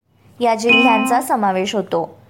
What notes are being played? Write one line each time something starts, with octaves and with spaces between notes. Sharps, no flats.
C4 D#7 F#7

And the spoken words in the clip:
या जिल्ह्यांचा समावेश होतो.